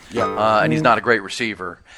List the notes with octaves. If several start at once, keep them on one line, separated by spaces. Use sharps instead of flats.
G2 A4 D#6
D#3